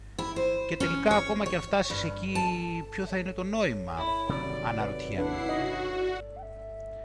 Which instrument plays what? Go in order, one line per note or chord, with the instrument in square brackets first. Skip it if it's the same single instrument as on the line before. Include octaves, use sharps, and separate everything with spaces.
[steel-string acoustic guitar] E4
C5
C#4
C#5
C#5
G2
A5
[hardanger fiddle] E4
[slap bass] C3 D#3 F#3 [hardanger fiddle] D5
[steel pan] B4
[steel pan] D4 B4 [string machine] E4 C7 [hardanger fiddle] F#5
[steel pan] D#4 D#5 [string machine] F#4